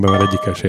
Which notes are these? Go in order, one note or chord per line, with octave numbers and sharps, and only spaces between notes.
D6
D#5
D6